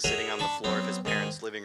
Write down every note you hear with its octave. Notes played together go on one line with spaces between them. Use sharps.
F#4 G#4 A#4 C#5 D#5 E5
D4 A5 B5 C#6
F#3 B3 C4
G#2 D#3 G#5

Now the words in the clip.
sitting on the floor of his parents' living